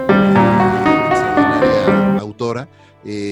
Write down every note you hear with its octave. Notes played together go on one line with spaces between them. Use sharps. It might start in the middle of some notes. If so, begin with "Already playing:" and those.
Already playing: C4
G3
A#2
F#4
D#4
F#4
D4
C4
G3